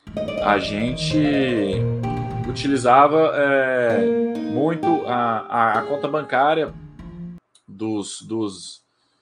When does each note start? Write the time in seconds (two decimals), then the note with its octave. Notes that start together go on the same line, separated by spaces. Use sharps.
0.07 G#3
0.17 G3 D#5
0.28 D5
0.37 D#5
0.41 G3
0.49 D5
0.63 F3
0.80 D#5
0.88 D#3
1.10 C3 C5
1.24 F5
1.33 D#5
1.41 D5
1.48 C5
1.56 A#4
1.73 A#2
2.03 D3 G4
2.17 C3
2.31 A#2
2.44 C3
3.90 A#3
4.35 D#4
4.83 G4
5.75 G#4
6.68 D3
6.99 F3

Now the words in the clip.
a gente utilizava é, muito a, a, a, conta bancária dos, dos,